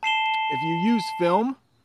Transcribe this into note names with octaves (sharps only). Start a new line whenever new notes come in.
A5 C7 E7 G7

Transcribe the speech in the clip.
If you use film,